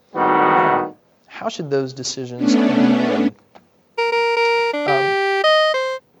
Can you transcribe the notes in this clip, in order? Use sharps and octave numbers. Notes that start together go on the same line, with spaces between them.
G#1 A2 D#3 G3 B3 F#4
A3 B3 C#4 D4
A#4
A#4
A#4
D4
G4
D#5
C5